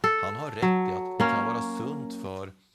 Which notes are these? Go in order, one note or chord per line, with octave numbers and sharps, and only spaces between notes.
A4
F#3
A#3 C#4